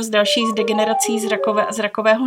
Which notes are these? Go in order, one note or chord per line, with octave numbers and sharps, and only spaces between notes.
D5
C#6
A#4
G#5
G5
G#4
G4
C#5
C6